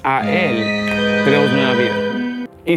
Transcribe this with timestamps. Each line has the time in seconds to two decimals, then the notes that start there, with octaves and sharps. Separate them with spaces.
0.19 G#2 D#5 F5
0.57 B6
0.93 B4 G6
2.13 B3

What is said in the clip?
a Él tenemos nueva vida. Y